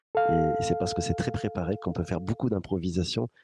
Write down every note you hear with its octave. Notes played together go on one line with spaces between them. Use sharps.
A4 F5